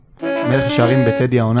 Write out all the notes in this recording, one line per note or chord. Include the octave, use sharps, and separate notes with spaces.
E3 C#4
E4
D4
C#4
D4
E3 C#4